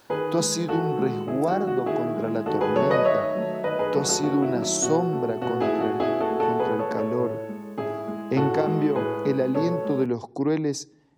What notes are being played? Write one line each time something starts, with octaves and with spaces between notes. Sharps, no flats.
D#3 G#4 B4
G#3
D#3 F#4 A4
G#3
D#3 E4 G#4
F#4
G#3
F#4
D#3 E4 G#4
G#3
D#3 F#4 A4
G#4 B4
F#3 A3 A4 C#5
B4 D#5
D#3 C#5 E5
F#3 A3
D#3 B4 D#5
G#4 B4
F#3 A3 F#4 A4
F#4 A4
D#3 F#4
E4
F#3 A3
E4
B2 F#4
A3
B2 F#4
E4 G#4
A3
F#4
B2 E4 G#4
F#4 A4
A3
F#4 A4
B2 G#4 B4
A4 C#5
A3
A4 C#5
A2
G#3
A2 E4 G#4
G#3
A2 F#4 A4
G#3
A2 G#4 B4
G#3
B2 A4 C#5
G#3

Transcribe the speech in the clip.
tú has sido un resguardo contra la tormenta, tú has sido una sombra contra el, contra el calor. En cambio, el aliento de los crueles